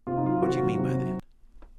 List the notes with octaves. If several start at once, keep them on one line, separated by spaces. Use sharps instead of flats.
C3 F4
D#4
F#3 F4
C3 F#4
D#3 F#3
C3
F#3